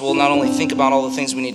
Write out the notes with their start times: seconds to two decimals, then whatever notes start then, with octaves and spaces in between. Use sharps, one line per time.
0.08 E4
0.17 D4
0.34 D4
0.42 C4
0.77 C4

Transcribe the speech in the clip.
we'll not only think about all the things we need